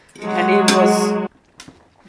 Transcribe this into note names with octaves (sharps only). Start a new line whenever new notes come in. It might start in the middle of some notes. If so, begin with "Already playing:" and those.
F#3 G#3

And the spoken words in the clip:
and he was